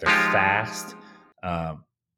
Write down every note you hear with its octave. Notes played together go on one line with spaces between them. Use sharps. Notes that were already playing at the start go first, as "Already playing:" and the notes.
F3 G#3 D#4 F4 G4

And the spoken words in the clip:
They're fast. Um,